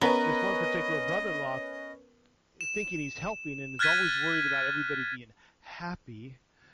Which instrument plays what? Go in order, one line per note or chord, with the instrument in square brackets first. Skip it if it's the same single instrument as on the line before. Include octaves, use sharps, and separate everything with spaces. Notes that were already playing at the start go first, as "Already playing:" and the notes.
[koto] B3 [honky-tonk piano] C#4 B4 [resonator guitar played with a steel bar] A#4 [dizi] D#5
[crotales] E7
F6 F#6 G#6 A6 B6 D#7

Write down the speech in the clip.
this one particular brother-in-law, thinking he's helping and is always worried about everybody being happy,